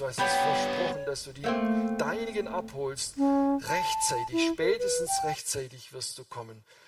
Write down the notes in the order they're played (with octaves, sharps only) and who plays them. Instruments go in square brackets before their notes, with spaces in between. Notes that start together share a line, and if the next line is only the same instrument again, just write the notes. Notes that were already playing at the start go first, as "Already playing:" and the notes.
[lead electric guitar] G3 B3 [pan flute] C#5 [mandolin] G5 B5
[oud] A3 A#3 C4
[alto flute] C#4
A5
E4
A#4
B4
G5